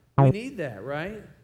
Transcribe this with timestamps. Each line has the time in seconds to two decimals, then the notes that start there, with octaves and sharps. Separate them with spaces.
0.18 C#3
0.26 C3